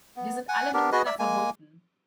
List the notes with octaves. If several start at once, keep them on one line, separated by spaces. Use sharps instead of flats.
B3
F#5 G#5
B3 D4 G4 A#4
F#4 G#4 B4 D#5
D5 E5 E6
G#3 A#3 G#5